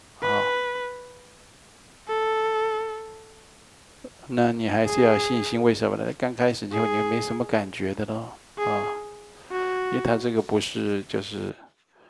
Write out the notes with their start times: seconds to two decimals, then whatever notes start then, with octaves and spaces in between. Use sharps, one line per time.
0.22 B4
2.08 A4
4.86 G#4
6.72 G#4
8.58 G#4
9.51 F#4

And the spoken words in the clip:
啊。那你还是要信心，为什么呢？刚开始就你没什么感觉的咯，啊，因为他这个不是就是